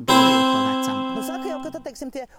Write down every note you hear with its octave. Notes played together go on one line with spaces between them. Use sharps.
C4 E4 C5